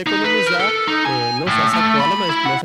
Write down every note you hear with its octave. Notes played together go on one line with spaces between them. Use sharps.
D#4
B4
A#4
A4
D#4
G#5
A2
A3
B5
E4
F#5